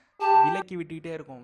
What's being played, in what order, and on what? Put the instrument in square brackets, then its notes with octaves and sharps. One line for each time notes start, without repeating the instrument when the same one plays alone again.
[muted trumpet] G4 [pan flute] A5